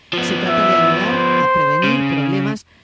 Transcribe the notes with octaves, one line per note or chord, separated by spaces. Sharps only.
F3 B3
E5
C5
C#3